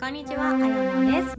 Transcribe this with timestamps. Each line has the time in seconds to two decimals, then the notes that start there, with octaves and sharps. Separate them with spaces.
0.22 C4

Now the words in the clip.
こんにちは、あやのです。